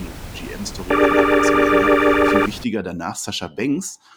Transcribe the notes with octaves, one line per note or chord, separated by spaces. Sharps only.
D4 G4 G#4 A#4 D5